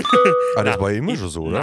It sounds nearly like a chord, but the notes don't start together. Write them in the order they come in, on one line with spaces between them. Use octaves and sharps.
D6 D#6 B4